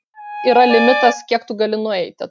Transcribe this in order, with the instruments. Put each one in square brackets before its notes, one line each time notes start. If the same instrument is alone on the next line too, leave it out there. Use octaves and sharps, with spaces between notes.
[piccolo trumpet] G#5
[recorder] D5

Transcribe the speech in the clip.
yra limitas, kiek tu gali nueiti.